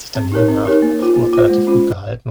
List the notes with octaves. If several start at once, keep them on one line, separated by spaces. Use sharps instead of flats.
C4
D#4 G4 A#4 C#5
C4
D#4 G4 A#4 C#5
A#3
F4 C5
A#3
F4 C5
G#3
C#4 F4 C5